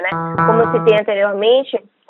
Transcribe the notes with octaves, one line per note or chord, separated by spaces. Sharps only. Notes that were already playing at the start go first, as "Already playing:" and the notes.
E3
E3
E3